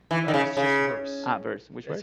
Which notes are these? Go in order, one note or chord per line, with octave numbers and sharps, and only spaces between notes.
E3
D#3
C#3
C#3